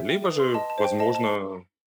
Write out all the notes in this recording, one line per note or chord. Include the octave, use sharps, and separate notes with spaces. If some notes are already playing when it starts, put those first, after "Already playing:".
Already playing: E5
G5
D#6
B4
C6
D#5 A5
A5
C5
G5
D#5 A5
A5